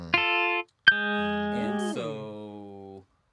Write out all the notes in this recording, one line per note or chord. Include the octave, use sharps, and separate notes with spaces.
F4 A4
G#3 G6